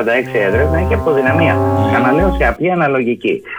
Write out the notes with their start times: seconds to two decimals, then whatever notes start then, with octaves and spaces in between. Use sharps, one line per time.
0.16 C3
0.54 E2
1.28 G2 C#4
2.20 A#1